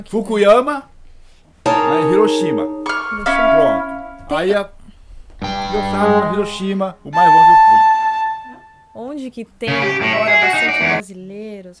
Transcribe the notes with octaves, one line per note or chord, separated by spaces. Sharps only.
D#4 G#4 A#4 C#5 A5
C#6 F6
C#4 E4 F5
G2 G5
G#3
A5
C#3
G4
A2
E5
G#4
F#4
D#4
D5
E2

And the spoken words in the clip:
Fukuyama, né? Hiroshima, Hiroshima. pronto. Tem- Aí a, e Osaka, Hiroshima, o mais longe eu fui. Onde que tem agora bastante brasileiros?